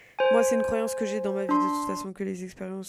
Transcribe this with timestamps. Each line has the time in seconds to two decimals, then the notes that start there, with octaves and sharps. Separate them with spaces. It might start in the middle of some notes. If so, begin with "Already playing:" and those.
0.19 C5 G#5
1.49 D4 C6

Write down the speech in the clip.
Moi, c'est une croyance que j'ai dans ma vie de toute façon que les expériences